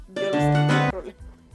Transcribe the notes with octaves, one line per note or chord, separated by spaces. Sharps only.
D5
D3
F#5
B3 C4 B4 F#5